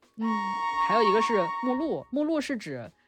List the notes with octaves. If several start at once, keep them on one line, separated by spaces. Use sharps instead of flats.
A#5 C#6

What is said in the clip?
嗯。还有一个是目录，目录是指。